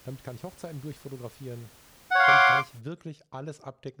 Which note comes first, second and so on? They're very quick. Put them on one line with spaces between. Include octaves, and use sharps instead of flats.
F#5 C#5 F5 C6 D6